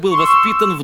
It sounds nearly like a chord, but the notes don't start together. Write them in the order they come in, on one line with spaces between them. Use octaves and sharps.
C#6 C6 E6